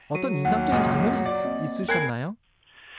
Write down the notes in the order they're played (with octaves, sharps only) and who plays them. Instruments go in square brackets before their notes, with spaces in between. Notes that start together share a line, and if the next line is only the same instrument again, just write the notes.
[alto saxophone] F#3 [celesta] D#7
[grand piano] D#2 [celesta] F#5
[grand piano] C#2 F#2 A#2 [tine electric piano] D#5 G#5 D#6
[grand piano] D5
[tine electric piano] A#3 C4 D#5
[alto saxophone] A#4 [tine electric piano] G5 G#5 B5 [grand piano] F#6 G#6 C7